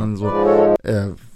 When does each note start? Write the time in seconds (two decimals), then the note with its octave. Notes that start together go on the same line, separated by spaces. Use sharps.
0.23 G#2 F3 G#3 B4 D5
0.45 A4 C#5
0.58 C#5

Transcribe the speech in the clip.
dann so äh,